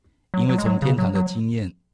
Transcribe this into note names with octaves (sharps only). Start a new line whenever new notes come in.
F#3
F#3
G#3
F#3
C#3
F#3
F#3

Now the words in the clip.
因为从天堂的经验